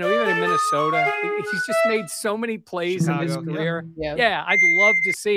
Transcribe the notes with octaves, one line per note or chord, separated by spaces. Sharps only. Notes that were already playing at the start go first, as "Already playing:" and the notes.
D5
A4
D#6
C#6
F5
G#4
F#6
E5
E3
C7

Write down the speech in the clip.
know, even in Minnesota, he's just made so many plays Chicago, in his career. Yeah. yeah. yeah, I'd love to see